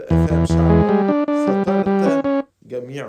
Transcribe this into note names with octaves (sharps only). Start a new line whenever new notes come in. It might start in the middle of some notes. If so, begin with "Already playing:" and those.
E2
E2
E2
G#3
G3
D4
D4
G3
G3
G3
C#4
C#4